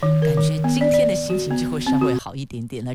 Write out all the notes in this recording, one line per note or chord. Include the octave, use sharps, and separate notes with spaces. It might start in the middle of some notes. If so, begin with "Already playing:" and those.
D#3
A#4
D#3
B3
D5
D5
F#4
B3
C4
F#4